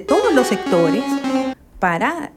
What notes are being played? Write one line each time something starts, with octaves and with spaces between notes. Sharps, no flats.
G#4
G4
F#4
C#4
C4